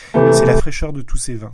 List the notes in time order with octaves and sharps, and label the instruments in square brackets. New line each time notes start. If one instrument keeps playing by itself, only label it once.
[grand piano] C3 E3 A3